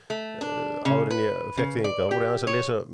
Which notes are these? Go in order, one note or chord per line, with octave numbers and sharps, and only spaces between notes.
A3
D4
C#3
B4
C#3
D5
G4
C#5